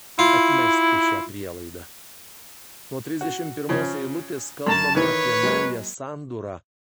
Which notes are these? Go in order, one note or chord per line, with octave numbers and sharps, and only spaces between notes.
E4 F4
F#4
C#3 F3 C#4
F#2 A5 A#5
D#3 E3 B4 C#5
F#3 G#3 A#3